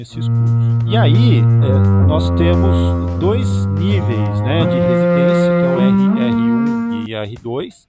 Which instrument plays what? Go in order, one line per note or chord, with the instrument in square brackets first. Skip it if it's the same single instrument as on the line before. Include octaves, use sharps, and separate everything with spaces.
[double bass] A#2
A#2
G2
F2
G2
G#2
F3
G3
A#3